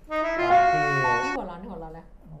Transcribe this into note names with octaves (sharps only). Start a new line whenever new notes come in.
D#4
E4
F4
F#4 F5
A5